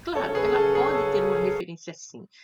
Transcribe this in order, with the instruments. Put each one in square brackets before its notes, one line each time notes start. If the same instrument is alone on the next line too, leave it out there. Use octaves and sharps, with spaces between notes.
[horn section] C#3 F#3 C#4 [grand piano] A4 C#5
[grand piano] G#4 B4
A4
G#4
A4